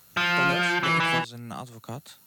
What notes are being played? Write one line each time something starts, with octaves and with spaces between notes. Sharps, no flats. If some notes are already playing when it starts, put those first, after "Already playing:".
F3
E3
E3